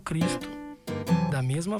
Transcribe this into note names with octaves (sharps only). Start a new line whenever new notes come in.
B2 C4 D4 F4 G#5
D4
G2 D3 A#3 D#4
F2 C3 E3 F#3 G#5 A5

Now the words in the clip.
Cristo, da mesma